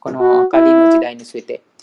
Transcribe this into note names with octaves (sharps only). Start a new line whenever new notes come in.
F#4
E4